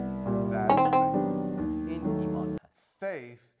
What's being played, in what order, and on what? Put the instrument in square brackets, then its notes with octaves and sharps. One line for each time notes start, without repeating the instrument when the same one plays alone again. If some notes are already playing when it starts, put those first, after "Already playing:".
Already playing: [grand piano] C2 [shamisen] B3
[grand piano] A#2 G3
[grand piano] D#3 [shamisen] C#4
[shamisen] C4
B3
C4
[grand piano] F#3 B3 D4 G4
D#2
D#3 F#3 A3